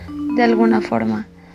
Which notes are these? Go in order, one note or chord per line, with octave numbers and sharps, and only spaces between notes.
D4
D4
B3
F4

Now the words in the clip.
de alguna forma,